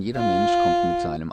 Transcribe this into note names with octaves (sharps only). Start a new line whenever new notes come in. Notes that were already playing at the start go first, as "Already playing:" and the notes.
F4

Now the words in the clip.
jeder Mensch kommt mit seinem